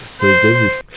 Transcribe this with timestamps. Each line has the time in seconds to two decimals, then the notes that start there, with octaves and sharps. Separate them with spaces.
0.22 C5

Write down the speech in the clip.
oui, je l'ai vu.